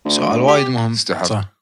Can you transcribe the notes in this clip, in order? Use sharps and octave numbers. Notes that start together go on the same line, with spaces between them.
D2
G4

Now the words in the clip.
سؤال وايد مهم استحق صح